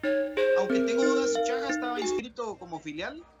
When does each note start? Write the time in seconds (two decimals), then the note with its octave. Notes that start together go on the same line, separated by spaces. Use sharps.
0.03 D#4 C#5
0.36 G#4 C5
0.70 C4 A#4
1.03 D#4
1.35 F5
1.69 D#4
1.96 G#4
2.02 F#4 G#5